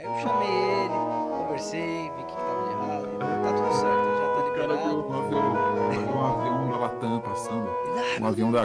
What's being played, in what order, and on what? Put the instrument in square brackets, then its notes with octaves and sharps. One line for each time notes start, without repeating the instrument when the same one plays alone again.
[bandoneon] A#2 A#4
B3 B4
A#2 G#4
A#2 E4
A#2 D#4
A#3 D#4
E2 C#4
D#4
G#3
E2
E4
E2
F#3
B3
G#2
B3
G#2
G#2 F#4
B3 G#4
G#2 A#4
G#2 B4
G#3
B3
F#2
G#3
F#2
G#2 A#4
A#3 E4
G#2 B4
A#2 A#4
A#2
C#4
A#3 D#4
A#2 E4
B3
F#4
A#2
A#2 A#4
A#2 B4
A#3 C#5
B2 B4
B2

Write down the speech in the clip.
Aí eu chamei ele, conversei, vi o que, que tava de errado. e Tá tudo certo, ele já tá o cara liberado. viu um avião, o cara viu um avião da Latam passando. Ah, Um avião Deus.